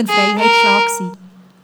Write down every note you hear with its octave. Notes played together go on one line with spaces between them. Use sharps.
G#4
A#4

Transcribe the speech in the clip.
ein Freiheitsschlag gewesen.